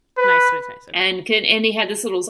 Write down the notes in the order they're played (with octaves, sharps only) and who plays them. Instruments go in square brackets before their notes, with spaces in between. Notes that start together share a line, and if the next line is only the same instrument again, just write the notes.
[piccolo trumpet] B4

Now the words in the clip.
Nice, nice, nice. Okay. and can, and he had this little.